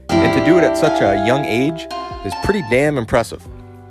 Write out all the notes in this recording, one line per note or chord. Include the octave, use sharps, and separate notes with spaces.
C4 D4 E4 G4 F6
F5 G#5
F4
A5